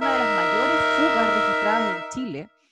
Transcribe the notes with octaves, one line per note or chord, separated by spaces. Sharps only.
D#4 A#4 E5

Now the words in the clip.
una de las mayores fugas registradas en Chile